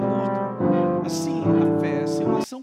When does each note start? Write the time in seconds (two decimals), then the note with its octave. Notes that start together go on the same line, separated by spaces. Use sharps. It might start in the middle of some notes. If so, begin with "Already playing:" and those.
Already playing: B2 G3 G#3 C4
0.60 G2 D3 F3 G3 B3
1.01 E3
1.42 A2 D3 E3 G3
2.25 C#3 F#3 A3